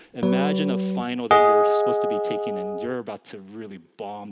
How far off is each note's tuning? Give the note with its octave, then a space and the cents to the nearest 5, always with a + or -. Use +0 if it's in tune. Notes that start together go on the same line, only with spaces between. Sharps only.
F#3 +45 B4 +0
G#4 +0 D#5 +10 F#5 -20